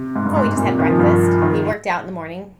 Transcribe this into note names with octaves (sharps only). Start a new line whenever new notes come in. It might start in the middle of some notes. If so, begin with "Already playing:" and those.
Already playing: C3
G#2
G2
G#2
G#2
A#2
C3
D#3
F3
G2
D#3